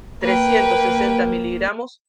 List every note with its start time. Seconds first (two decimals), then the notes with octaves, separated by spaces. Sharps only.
0.23 A#3 B4 G5